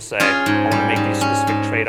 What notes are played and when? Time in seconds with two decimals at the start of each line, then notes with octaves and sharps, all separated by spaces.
0.20 C#4 F4 G#4
0.46 G#2
0.71 G3
0.96 G#2
1.21 C#4
1.47 G#2